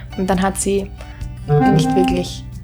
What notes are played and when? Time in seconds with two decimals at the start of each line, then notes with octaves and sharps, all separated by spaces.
1.49 D3
1.60 C4
1.71 D#3
1.83 C4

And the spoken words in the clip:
und dann hat sie nicht wirklich